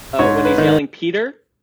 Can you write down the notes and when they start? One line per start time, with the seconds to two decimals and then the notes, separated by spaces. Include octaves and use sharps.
0.19 G#2 C#5
0.45 B4
0.58 D#3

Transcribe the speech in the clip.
uh, when he's yelling Peter,